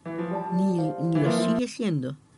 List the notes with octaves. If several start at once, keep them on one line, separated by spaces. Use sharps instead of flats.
E3
F3
G3 G4 D5 A5
F4 C5 F5
E3
F3 A#3 F4 A#4 E5
F3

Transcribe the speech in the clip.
ni, lo sigue siendo,